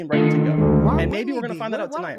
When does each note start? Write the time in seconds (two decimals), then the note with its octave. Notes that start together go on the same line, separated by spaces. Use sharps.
0.13 D3 D#3 A3 F4 A4
0.58 D2 G#3